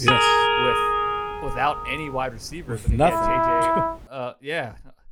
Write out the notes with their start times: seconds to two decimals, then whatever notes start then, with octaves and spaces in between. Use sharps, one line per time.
0.08 G#4 A#4
3.09 E4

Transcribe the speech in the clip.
Yes. With without any wide receivers. I mean, nothing. He had JJ. Uh, yeah.